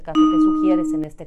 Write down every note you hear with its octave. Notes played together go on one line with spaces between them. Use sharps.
D#4